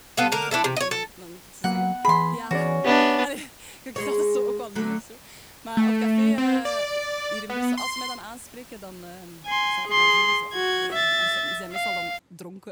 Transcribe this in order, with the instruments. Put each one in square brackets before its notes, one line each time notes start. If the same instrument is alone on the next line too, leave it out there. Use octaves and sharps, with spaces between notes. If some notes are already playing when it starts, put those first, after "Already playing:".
[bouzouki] B3 F4 A4
D3 A#4
D4 E4 A4
C3
C#5 D#5
A4
[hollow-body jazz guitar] F#3 A#3 [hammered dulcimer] B3 [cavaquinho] F#5
[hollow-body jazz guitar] E3 G#4 [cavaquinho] B5 C6
[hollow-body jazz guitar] E3 G#4 D5 [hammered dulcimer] C#4 [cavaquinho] F#4
[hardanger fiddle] B3 D4 [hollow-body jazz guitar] G4 D5 E5
[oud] G#3 G#4 C#5
D3 F#3 A3
[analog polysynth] A3
C4
D5
B3
C6
[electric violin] G#5 C6
G#4 C6
F#4 G#6
E5 A6
F5